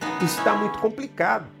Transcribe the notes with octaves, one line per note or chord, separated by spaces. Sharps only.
C#3 F#3 B3 D#4
B3 D#4
C#4 E4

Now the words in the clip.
isso está muito complicado.